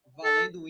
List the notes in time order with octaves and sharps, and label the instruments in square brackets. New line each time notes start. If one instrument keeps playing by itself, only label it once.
[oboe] A4